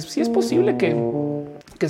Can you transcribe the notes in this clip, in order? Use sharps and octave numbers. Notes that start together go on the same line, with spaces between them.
A#3
B2
A#2
D3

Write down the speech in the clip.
sí es posible que, que